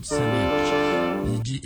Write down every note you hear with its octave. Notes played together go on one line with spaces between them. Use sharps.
D3 G3 F4 A4 D5
C3
D3
D3
F2
G2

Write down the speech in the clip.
de semente. De